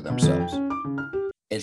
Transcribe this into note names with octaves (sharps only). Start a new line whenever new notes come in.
B2
F2
G5
C#4
D6
C#3
F6
G4